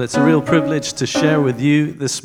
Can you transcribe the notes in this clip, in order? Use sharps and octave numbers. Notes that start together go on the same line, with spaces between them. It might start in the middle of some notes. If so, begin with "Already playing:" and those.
B3 C#4
C#4 D#4
C4 D4